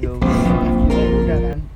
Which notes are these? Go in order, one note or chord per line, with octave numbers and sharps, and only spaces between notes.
A#1 C4 F4
A#1
F4 A#4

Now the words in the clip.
Akhirnya ya udah kan